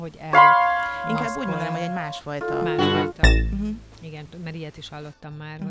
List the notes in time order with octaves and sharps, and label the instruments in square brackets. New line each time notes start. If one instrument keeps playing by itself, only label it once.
[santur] C#5 F5 B5 C6
[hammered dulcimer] F4 [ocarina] A4
[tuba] G2 [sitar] B2 D3 F#4
[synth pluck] A1 A6 A#6 E7